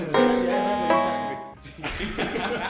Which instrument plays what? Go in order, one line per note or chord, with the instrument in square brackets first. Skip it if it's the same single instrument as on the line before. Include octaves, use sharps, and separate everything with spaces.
[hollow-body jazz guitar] B3 A#4 [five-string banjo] C4 [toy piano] G#4 C5 G5
[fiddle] G#3
[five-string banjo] E4 [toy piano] C#5 C#6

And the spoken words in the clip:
sí. ya dejó de salir sangre.